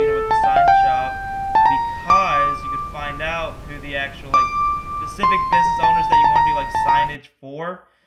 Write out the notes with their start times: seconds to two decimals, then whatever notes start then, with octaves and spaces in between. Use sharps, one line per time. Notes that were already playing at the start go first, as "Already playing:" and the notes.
Already playing: A4
0.31 A5
0.44 G5
0.56 F5
0.68 G5
1.55 A5
1.66 A#5
2.10 D6
4.34 D6
5.23 C6
5.53 A#5
5.83 A5
6.12 A#5
6.24 A5
6.36 A#5
6.75 A5
6.89 A#5